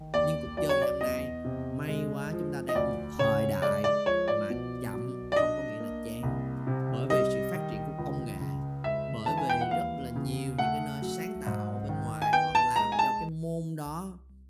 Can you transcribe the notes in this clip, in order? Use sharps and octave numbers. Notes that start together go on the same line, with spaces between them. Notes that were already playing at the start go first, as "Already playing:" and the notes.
Already playing: D#3
D#2 D5
F#3 D5
C#5
D5
E2 D#5
C3
G#3
F3
D#5
D2 D5
C#3 C#5
G#3 D5
D5
F3 C#5
D5
B2
F#3
D5
D4 D#5
A#3
C2
C3
G3 D#5
D#3
C#2
C#3
G#3 E5
E3 A5
G#5
G5
F#5
D#2 F5
C#3
A3 F#5
F#3
G#2
D#3
G#5
B3 G5
A5
G#3 A#5
G#5
A5